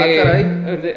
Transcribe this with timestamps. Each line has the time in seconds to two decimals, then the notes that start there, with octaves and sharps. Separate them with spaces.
0.24 C3
0.33 C#3
0.41 F3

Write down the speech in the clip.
Ah, caray.